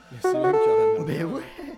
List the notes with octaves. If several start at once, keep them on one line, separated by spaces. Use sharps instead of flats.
F#4
D#4
F#4
A4